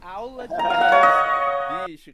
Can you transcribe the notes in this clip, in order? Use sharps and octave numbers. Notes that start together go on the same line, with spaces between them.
A#5
F5
F#5
C#5
D#5